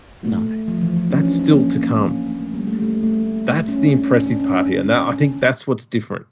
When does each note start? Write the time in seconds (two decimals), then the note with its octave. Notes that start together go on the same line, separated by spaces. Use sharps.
0.24 A3
0.68 F3
0.81 E3
0.96 F3
1.10 C#4
1.25 D4
1.39 C#4
1.54 A#3
2.28 A#3
2.39 A3
2.54 G3
2.67 A3
2.82 A3
3.03 A3
3.68 C#4
3.83 D4
3.97 C#4
4.11 D4
4.26 D4
4.40 C#4